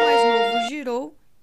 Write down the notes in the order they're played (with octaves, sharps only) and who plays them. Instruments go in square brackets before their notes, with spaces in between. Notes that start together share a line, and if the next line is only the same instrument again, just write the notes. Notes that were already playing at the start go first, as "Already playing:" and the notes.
Already playing: [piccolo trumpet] A#4 [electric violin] F5